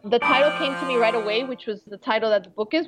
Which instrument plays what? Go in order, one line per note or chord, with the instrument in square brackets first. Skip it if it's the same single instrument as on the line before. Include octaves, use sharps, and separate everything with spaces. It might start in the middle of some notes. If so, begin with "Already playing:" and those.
[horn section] F3 [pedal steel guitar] D5 G5 [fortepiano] A5 B5 D#6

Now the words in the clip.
The title came to me right away, which was the title that the book is,